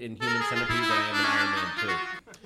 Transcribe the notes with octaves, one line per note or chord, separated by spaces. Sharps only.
A4
A#4
G#4
F4
E4
E4
D#4
D4
C#4
D4
D#4
F4
F#4